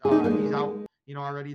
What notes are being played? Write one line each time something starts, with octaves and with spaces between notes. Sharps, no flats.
G#4
D#4
A3
A#3
G#3